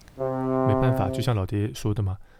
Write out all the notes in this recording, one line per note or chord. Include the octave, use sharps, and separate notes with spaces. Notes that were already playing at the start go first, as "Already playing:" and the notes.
C3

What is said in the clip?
没办法，就像老爹说的嘛，